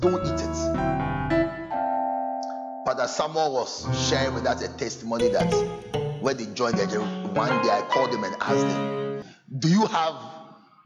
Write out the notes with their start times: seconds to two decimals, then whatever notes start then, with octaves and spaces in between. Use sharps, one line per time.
0.02 G#2 C#5 E6
0.22 D#2 E4
0.74 E1 D3 F#3 C4 G5
0.99 G2 G#5
1.30 E4 A6
1.71 C4 D5 E5 F5 G5 A5
3.79 E2 C3
5.20 B4
5.40 F3
5.52 G#4
5.94 D3
6.73 F#3
7.36 D3
7.49 A#4 C5 C#5 G5 G#5 C6
7.92 D3 B4 D5 B5
8.46 C#3 G#3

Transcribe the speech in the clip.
Don't eat it. But Father Samuel was sharing with us a testimony that when they joined the one day I called them and asked them, Do you have